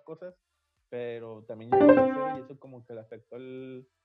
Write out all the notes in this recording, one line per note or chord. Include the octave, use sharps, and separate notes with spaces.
G4
D4
C5
C4